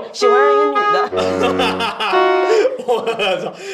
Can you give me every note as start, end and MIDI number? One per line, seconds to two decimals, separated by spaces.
0.21 0.68 68
0.75 1.01 68
1.12 1.84 42
2.12 2.56 63
2.12 2.56 65
2.12 2.56 66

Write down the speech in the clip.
喜欢上一个女的，我操！